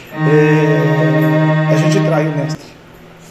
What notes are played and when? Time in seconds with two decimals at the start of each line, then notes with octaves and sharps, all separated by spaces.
0.13 D#3 D#4